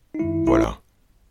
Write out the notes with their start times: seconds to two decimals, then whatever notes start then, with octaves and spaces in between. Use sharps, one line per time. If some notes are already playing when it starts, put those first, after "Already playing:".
0.15 D#4
0.19 F#2 D#3 G#3 E4
0.47 E4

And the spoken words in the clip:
Voilà.